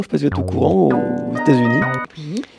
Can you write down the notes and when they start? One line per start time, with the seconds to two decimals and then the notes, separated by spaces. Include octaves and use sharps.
0.32 F#2
0.90 D3 B3
1.35 D#5 A#5
1.65 D#5
1.81 C3 B3 F#5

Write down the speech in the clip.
ne sais pas si vous êtes au courant, aux aux États-Unis. Oui.